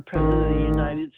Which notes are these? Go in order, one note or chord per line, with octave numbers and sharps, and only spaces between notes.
A1 D#3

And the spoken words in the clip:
president of the United